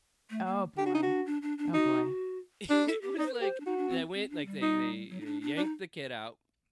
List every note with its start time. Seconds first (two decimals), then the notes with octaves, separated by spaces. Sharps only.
0.30 A3
0.46 A#3
0.78 D4 G4
0.86 F#4
0.94 D#4
1.03 F#4
1.26 D4
1.42 D4
1.58 D4
1.74 D#4 F#4
2.70 D4 G4
2.86 A4
3.02 G4
3.18 D#4 D5
3.26 C5
3.34 A#4
3.41 G4 C5
3.60 D4
3.66 D#4 F#4
3.78 D4
3.89 C4
4.14 C4
4.30 D4
4.46 G3
4.62 D#4
5.10 F#3
5.21 D#4
5.26 D4
5.42 D4
5.57 D4 D#4